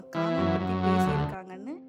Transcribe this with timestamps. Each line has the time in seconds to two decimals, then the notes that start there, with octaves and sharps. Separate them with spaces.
0.15 E3
0.38 F#2
0.60 F#2
0.83 F#3
1.06 D2